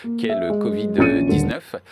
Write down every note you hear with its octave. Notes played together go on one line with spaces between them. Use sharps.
A#3
E5
G#3
A#1 C#4 A6 C#7 D#7
D#1 D3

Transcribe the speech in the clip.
qu'est le Covid-19